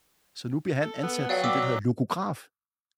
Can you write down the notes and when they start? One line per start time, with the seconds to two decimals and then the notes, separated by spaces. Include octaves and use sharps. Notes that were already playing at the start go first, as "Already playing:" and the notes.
0.82 A4
1.03 B3
1.29 F#3 D5 F5 G5
1.44 D6 E6 B6